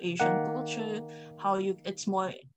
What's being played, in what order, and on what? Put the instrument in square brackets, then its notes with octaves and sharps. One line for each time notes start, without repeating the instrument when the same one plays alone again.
[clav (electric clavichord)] D#3 A#3 F#5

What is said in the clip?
Asian culture, how you it's more